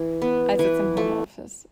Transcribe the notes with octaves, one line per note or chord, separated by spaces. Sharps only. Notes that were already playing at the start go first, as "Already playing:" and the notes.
Already playing: E3
B3
E3 B4
A3